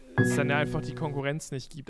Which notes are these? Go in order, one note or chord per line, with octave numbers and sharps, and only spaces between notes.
B2 F#3 B3 G#6